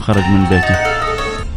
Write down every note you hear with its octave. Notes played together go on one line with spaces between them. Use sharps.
A5
C4 A#5
F#4
A5
D#4
F#5
A4 F5
D#5
A4
C#5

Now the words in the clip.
خرج من بيته؟